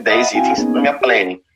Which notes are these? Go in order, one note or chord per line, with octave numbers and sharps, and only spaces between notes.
D#5 E5 F#5 A5 B5 D#6
C4 E4 F#4 F5 G5 G#5
A#3 B3 C#4 D#4 G#4
G4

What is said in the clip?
dez itens na minha planning.